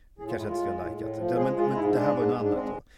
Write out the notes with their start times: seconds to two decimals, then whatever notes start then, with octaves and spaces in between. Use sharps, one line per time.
0.18 A2 G#4
0.28 F4
0.38 G#3 E4
0.49 F4
0.57 G#3
0.77 A2
0.96 A2
1.16 F3
1.35 G#3 G#4
1.55 G#3 F4
1.74 G#2 E4
1.94 G#3 D4
2.14 G#2
2.33 G#2
2.43 D4
2.52 G#3 C4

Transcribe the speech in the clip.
kanske jag inte skulle ha likat. Men, men det här var ju något annat då.